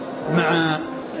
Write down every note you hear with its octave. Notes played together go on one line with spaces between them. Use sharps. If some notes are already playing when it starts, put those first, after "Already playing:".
Already playing: C4
G2 D#3 A3 D#4 F#4
C4
C4